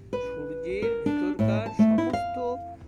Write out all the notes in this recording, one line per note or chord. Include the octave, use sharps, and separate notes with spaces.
B4
A#4
D4
A2
A5
A3
E4
F5